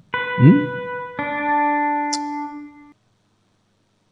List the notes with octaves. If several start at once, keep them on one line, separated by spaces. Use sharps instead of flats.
B4
D4